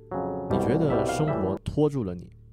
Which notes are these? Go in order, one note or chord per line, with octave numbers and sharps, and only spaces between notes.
F2 C#3 F#3
C2 B2 G3
C2 B2 G3 E5
F5
A2 E3 G3 E5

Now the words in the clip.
：“你觉得生活拖住了你，